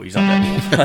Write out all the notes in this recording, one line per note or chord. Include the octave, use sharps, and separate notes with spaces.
G3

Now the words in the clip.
He's not that old. I